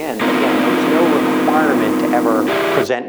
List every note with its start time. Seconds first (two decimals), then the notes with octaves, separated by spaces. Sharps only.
0.21 B3 C4 D#4 F4 A#4
2.48 E4 G4 G#4 D5 E5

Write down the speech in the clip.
in. But again, there was no requirement to ever present